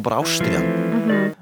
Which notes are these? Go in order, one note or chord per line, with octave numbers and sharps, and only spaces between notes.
E3
F3 A3 C4
D#3 F#4 D5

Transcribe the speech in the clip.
og bara ástriðan Mhm.